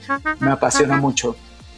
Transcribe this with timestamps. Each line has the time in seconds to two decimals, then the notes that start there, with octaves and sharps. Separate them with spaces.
0.09 C#4
0.26 D#4
0.42 D#4
0.75 C#4
0.91 E4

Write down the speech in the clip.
me apasionó mucho